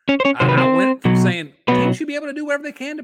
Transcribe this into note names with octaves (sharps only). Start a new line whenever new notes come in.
C#4 C#5
C5
C#4 C#5
C3 D#3 F#3 C5
B4
C4 C5
B2 F#3
B2 F#3 B3 B4